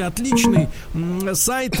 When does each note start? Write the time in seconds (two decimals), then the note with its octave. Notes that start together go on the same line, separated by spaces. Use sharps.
0.32 A#3
0.44 A#3
0.56 D#3